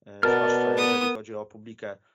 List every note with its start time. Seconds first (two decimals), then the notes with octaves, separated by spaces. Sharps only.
0.23 B2 B3 A#4 D5 A5 F6
0.75 B3 D#6